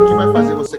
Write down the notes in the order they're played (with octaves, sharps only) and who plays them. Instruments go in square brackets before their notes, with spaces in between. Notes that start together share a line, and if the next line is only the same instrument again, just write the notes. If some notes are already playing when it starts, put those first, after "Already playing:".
Already playing: [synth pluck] F#3 [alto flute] G#4
[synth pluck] G#2
[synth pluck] A#3 [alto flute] G#4